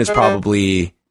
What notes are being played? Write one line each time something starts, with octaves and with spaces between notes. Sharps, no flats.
G#3
G#4
G3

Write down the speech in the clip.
is probably